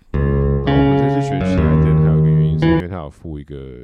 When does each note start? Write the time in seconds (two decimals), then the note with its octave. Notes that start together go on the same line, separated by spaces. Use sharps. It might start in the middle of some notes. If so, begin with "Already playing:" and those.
0.14 C#2
0.67 C#3
1.41 F#2
1.58 D#2
2.62 E3